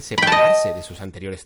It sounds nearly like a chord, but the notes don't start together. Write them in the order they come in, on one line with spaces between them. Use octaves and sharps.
B5 G5 A5 D#5